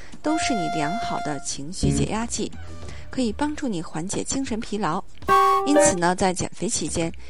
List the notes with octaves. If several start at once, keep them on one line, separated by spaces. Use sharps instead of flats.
F5
D2 C#3
G4 C#6
D#4 G4 D5